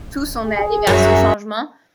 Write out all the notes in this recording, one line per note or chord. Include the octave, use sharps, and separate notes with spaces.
G#4
F#2 F#4 E5